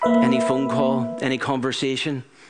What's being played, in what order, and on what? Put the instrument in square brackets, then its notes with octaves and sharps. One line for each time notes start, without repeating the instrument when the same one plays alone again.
[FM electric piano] A#3 B4 E5 B5